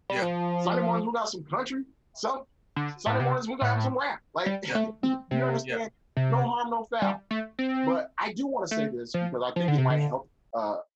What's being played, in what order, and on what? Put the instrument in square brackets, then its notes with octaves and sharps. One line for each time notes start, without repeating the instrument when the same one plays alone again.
[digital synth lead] G3
F3
D3
A2
C3
A2
G3
A3
C4
C3
C3
G3
A3
C4
A3
F3
F3
D3
C3
D3